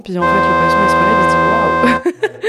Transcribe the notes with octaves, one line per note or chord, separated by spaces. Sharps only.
E2 C5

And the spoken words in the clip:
Puis en fait, le patient, il se relève, il se dit waouh